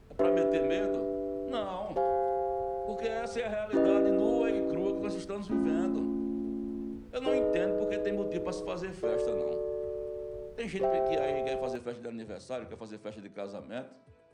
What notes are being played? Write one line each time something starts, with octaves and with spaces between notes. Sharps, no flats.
D4 G4 B4 E5
G4 C5 F5 G#5
C#4 E4 G4 B4 D#5
A3 C#4 F4
D#4 G#4 B4 D#5
F#4 A4 D5
G4 C5 E5 G5